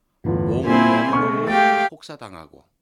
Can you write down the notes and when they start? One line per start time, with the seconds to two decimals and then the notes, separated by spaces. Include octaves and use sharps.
0.24 G1 E2 A2 F4
0.64 A#2 G3 A#3 C4 E4 G#5 C6
1.13 B2 G#3 A3 C#6 F6
1.47 G4 F5 G5 A6